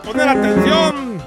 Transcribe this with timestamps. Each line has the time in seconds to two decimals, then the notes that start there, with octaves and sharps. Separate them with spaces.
0.14 C4
0.35 G#3
0.57 F#3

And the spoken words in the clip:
poner atención.